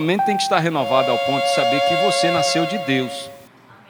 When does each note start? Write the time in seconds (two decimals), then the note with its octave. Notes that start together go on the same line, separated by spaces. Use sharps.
0.19 G5
0.80 C#5 F5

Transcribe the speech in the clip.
mente tem que estar renovada ao ponto de saber que você nasceu de Deus.